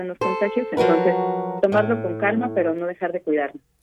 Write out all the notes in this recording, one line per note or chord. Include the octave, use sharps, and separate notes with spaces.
A4 C5
F3 F#3 F#4 A#4 B4
A2